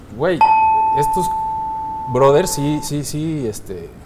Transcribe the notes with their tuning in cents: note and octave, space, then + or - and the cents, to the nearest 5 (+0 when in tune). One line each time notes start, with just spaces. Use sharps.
A5 +0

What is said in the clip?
güey, estos brothers sí, sí, sí, este,